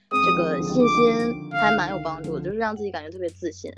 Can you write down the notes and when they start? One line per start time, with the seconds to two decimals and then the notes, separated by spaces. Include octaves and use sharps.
0.11 G#3 C4 D#6
0.23 F3 G#3
0.35 D#3
0.46 G#3 C4
0.59 D3 F3
0.70 D#3 G3
0.82 D3 F3 D6
0.95 D#3
1.17 D3
1.52 D3 F5
1.65 D#3
1.77 D#3
1.88 D#3
2.24 D3 F3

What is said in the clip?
这个信心还蛮有帮助，就是让自己感觉特别自信。